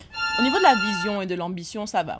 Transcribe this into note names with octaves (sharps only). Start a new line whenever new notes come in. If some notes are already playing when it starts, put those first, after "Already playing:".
A5 F6